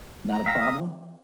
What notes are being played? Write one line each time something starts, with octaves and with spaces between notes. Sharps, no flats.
A#5
E5 F5 G5 A#5
D#6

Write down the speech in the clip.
not a problem.